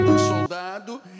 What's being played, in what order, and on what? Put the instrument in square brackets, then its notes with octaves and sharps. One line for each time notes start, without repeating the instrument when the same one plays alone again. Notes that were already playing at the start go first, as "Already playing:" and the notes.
Already playing: [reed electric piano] G#2 [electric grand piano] F#4
[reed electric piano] D#4